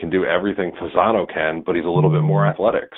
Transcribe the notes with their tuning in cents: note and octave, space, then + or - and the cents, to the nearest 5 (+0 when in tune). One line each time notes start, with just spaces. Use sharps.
D#3 -25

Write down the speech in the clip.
can do everything Fasano can, but he's a little bit more athletic.